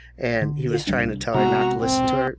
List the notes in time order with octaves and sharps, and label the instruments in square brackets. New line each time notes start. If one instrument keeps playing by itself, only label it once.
[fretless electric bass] D3
C2 G3 D4
[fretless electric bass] C3 G#3 B3 [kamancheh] F#4 A#5
[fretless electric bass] D#1 G#1 B2 [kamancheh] C4